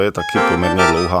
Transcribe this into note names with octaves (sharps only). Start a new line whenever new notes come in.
G#5
A#3 C4 G4 A4 F5 G5
D4 A5 G6
G4 A#4 E5 A5 D6 F6
D#6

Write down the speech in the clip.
je taky poměrně dlouhá